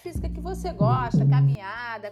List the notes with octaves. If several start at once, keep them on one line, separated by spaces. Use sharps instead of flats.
A#1
B2
E1
C#3